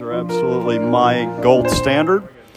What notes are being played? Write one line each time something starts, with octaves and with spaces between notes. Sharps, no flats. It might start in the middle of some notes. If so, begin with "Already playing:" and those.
Already playing: D4
F3
F4 A#4
F3
D4
A#2
F3
F4
D4
A#2
C5